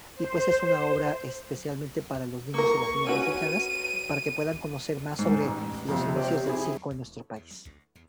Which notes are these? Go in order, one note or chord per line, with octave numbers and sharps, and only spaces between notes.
C5
A#3 A#4 C#6
C#4 F#4 B4 D#7
G#2
A1
F2 C3
C3 C4 G4
E4 G#4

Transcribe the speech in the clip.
Y pues es una obra especialmente para los niños y las niñas mexicanas, para que puedan conocer más sobre los inicios del circo en nuestro país.